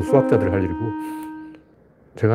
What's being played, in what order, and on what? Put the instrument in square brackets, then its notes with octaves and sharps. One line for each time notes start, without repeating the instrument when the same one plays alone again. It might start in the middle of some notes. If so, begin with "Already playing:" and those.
Already playing: [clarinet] D#4
[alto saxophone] C4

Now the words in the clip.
수학자들이 할 일이고, 제가